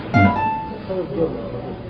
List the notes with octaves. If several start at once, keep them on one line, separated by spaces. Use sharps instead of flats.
F5
B5
A5